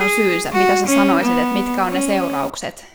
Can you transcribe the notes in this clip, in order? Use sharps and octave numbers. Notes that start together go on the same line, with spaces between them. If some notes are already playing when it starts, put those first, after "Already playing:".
Already playing: G#4
F#4
C#4
B3
C#4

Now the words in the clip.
on syynsä. Mitä sä sanoisit, että mitkä on ne seuraukset,